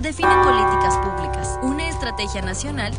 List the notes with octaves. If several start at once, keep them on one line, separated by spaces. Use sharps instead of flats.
G3 F#4 G5